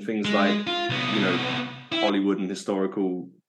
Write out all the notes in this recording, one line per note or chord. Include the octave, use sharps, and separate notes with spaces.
G#3
F4
C2 B3
E4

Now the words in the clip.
things like you know Hollywood and historical,